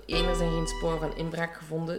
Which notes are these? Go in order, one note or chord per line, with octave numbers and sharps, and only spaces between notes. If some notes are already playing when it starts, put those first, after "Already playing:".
D#1 B3 G4 B5 D6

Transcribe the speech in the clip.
Eén, er zijn geen sporen van inbraak gevonden.